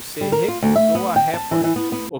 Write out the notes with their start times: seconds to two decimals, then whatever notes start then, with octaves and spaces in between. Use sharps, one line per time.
0.21 G3
0.32 A#4
0.48 F4
0.63 D2
0.76 E5
0.95 B3
1.16 G5
1.34 A5
1.51 E3
1.64 E3
1.76 B3
1.92 B3